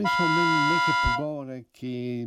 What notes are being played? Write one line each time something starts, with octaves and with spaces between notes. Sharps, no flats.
F5 B5